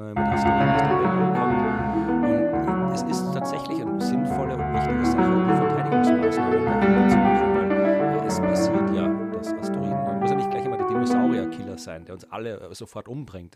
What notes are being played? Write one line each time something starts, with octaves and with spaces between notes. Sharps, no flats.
C#2
C#2
C#2
C#3
D3
F#4
F#3
D3
B2
C#2
A3
C#2
E3
B3
D4
E3
D2
F#3
C#3
B3
F#3
C#3
C#4
C#4
E3
G3
B3
C#3
D2
D2
D2
D2
B3
A2
F#3
A2
D3
D3
D3
B3
E4
A4
B2
A4
C#2
G3
B3
C#2
G4
G3
G3
D4
E4
D3
A3
F#2
D4
A2
G3
A2
E4
A3
A3
E4
G3
C#3
C#3
G3
G4
G4
G4
G4
F#4
B3
B3
E3